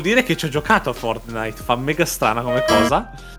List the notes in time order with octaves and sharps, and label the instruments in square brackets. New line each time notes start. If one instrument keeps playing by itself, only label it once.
[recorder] D#5
[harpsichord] A#3 E4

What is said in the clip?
dire che ci ho giocato a Fortnite. Fa mega strana come cosa.